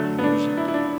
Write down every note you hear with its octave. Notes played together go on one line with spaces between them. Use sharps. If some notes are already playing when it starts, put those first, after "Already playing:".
Already playing: D3 F#3 A3
B3
D4
E4
E4
D4